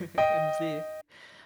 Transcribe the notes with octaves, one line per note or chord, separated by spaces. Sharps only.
D#5 G5